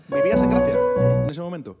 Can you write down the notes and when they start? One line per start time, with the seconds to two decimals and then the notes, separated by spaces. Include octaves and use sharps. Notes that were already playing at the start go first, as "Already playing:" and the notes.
0.12 C#5
0.32 B1 B2 B3 B4
0.53 C#5
0.74 B4
0.96 B1 B2 B3 C#5